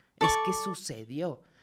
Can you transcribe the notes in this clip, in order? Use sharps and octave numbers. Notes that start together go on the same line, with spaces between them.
A4 D5 C#6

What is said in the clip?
es que sucedió.